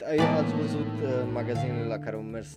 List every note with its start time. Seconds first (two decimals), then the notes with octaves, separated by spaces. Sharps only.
0.18 A2 D#3 E3 G#3 A#3 B3 D5 A5
1.55 D3 F5